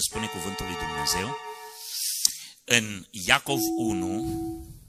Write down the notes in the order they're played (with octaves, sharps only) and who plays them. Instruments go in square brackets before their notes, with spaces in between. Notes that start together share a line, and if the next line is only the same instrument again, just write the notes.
[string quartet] A4 F#5 A#5 D6
[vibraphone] E4 F#5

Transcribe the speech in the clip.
spune cuvântul lui Dumnezeu. În Iacov 1,